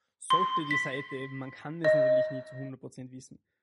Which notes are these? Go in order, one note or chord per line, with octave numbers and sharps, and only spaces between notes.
C6
B6
D#5